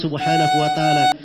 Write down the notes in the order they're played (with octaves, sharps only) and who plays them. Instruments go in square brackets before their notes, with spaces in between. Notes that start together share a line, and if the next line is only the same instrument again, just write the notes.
[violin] F#5
F#5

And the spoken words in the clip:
subhanahu wa ta'ala.